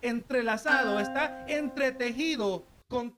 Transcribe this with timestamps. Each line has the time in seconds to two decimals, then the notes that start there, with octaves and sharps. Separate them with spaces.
0.68 C4 F5 F#5 G6